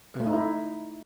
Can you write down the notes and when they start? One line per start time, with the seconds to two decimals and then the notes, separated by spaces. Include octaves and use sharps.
0.20 A3
0.27 D#4
0.33 E4